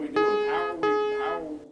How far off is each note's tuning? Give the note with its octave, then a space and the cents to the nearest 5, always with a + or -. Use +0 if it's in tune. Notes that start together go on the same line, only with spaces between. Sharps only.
G#4 +15
G#4 +20